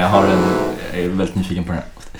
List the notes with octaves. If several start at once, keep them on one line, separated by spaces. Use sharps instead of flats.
G#2 B2 E3 F#3 A3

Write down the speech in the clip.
Jag, har en, jag är väldigt nyfiken på den